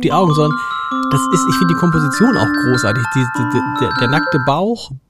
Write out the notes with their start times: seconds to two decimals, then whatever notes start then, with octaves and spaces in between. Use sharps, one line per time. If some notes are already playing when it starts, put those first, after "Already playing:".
Already playing: B3
0.10 C6
0.30 D6
0.51 F6
0.71 E6
0.91 C4 D6
1.12 C6
1.33 E6
1.52 G6
1.93 B3 F6
2.04 C4
2.14 D4 A6
2.33 A6
2.54 G6
2.74 F6
3.05 A5
3.35 D4 B5
3.55 C4 A5
3.66 D4
3.76 E6
3.91 G6
3.96 C4 F6
4.11 D4
4.17 G6
4.26 C5